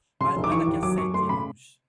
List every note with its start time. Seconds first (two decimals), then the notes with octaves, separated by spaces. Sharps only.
0.21 C#3 C6
0.36 F1
0.44 D6
0.51 E3 C#6
0.67 D#2
0.82 F#3 D6
0.98 F#2 C#6
1.14 A3 C6
1.29 C#3 B5